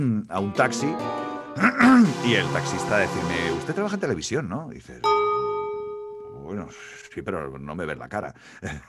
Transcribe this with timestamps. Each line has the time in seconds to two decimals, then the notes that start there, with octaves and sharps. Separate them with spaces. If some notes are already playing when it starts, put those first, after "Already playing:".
0.37 G3
0.55 A#3 B3 F4
0.80 D#4 G#4
0.99 D4 F#4 G4 A#4 B4
1.18 D#5
2.04 C#3 F3 F4 G4 B4
5.04 G#4 A5 D#6